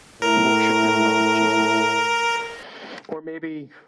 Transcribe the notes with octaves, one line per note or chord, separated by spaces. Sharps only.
A2 A#4